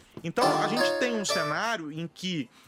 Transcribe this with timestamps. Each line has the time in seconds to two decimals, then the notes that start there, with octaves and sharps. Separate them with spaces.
0.41 D3 D#3 G3 F4 A4
0.77 D#4 F4 C#5
1.29 A4 D5 E5 D6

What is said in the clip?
Então, a gente tem um cenário em que